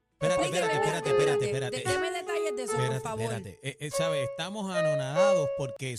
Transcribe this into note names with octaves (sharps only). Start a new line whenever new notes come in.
C#5
A4
G#4
F#4
G#4
A4
C#5
D#5
C#5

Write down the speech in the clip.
Espérate, espérate, espérate, espérate, espérate. deme detalles de eso, Espérate, por favor. espérate. Eh, eh, ¿sabe? Estamos anonadados porque